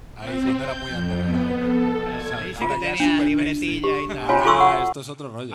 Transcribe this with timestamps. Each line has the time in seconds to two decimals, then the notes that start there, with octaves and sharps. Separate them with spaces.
0.18 C4
0.57 G6
0.87 F2
1.23 B3
1.60 A4
2.04 G#6
2.61 F4
3.00 D4
3.84 G4
4.29 F4 F#4 C#5 G#5
4.45 F4 A4 C6 C#6 D#6 E6
4.60 F#5